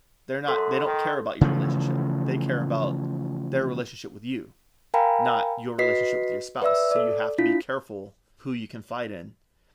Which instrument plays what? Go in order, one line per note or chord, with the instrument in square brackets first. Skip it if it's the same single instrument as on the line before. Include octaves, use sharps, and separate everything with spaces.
[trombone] F#2 [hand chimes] A4 C6
[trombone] D#3
[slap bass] C#3 E3 F3 A3
[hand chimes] A#4 F5 G5 G#5 A#5 B5
F#4 B4 D#5 B6 C7
B4 D5 E5 E6
A4 D5
D4 E4 F4 B6